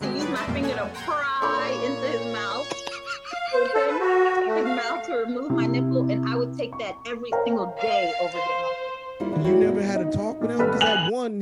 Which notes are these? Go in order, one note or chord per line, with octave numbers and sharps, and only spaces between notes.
G2 D3 F#3 G#3 G4
F#3 F#4 G#4 B4 D5
D#5 E5 A5 C6 D6 E6
F2 A#2 F3 G3 A#3
A4 C#5 F#5 G#5 E6
F#5 G5 A#5 C6 G6 G#6
A#2 D3 C#5 D5 B5
F5
C5
A4
B4
F#4
A3
F5
C3 E4
C#6
A#4 C5 C#5 F5 G5 A#5
F5
C5
G3 A#3 E4 F4
E3 B3 D4
E4 F#4 G4 A#4 C#5 D5
A#2 A3 B3
D#4
A#2
G#1 G3 A4 B4 F6
G#5 F#6 F#7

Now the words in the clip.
to use my finger to pry into his mouth open his mouth to remove my nipple, and I would take that every single day over get my. You never had a talk with him because at one